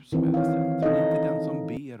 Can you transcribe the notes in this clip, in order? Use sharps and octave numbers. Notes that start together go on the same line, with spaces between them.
D#3 E3 C4
C#5 F5
D#4 A4 D#5